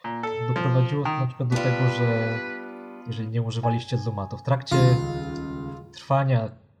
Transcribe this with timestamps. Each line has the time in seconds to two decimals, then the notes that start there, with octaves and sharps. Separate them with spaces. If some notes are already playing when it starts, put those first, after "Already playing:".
0.04 A#2
0.23 A4
0.56 F3
1.05 D#3
1.52 G3 B3 D4 F4 B4
3.63 G#5
4.71 D#1 C#2 F4